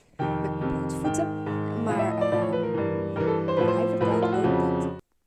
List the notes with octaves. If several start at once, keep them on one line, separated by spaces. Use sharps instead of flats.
F2 C3 D#3 G5
F2 C3 D#3
G#2 D#3 G5
G#2 D#3
A2 F3 F5
E5
D#5
D5
A2 F3 D5
C#5
B4
A#4
G2 E3
G2 E3 A#4
A4
C5
A2 F3 B4
C5
A2 F3 B4
A#4
F4
F#4
F2 C#3 F3